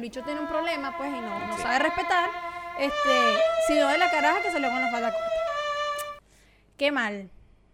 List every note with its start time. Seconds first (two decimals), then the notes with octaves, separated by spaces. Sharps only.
0.19 E4
0.72 F4
2.83 D5
3.36 E5
3.89 F5
4.42 F5
4.94 E5
5.48 D5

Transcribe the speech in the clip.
bicho tiene un problema, pues, y no, no Sí. sabe respetar, este, sino de la caraja que salió con la falda corta. Qué mal.